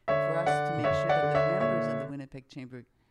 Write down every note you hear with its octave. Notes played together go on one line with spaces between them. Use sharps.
D3 C#5 E5
D3 D5 F#5
D3 C#5 E5
D5 F#5
D3
C#5 E5
A#2 C#5 E5